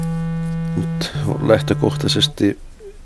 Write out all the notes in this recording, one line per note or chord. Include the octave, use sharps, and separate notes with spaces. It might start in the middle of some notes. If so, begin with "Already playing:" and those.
Already playing: E3
D3